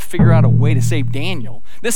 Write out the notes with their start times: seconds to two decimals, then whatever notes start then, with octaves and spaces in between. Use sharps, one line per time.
0.19 A#2 D#3 E3 G#3